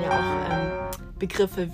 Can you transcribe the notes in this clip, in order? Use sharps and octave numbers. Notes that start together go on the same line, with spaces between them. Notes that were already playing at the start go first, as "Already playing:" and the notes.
Already playing: F#3
F#2 G5
D3
F#3 G5
F#2